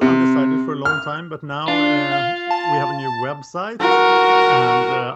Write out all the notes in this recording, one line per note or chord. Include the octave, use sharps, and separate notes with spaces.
C3
F6
D4 F4
F5
A5
F#4 A#4